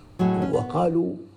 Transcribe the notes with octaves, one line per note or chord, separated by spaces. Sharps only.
A2 F#3 G#3
C#4
B3